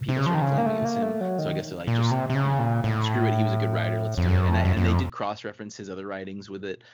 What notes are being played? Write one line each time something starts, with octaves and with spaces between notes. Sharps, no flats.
C3
C#3
F3
D#3
C#3
A#3
A3
A#3
A3
F#3
D#3
A#2
C3
C3
C#3
A#2
A2
F2
F#2
F2
F#2
F#2
F2